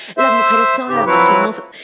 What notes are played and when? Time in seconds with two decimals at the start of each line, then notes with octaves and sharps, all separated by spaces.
0.18 C5 E5
0.89 G#2 C#3 G4
1.06 F3 F#3 C4 E4 B4 C#5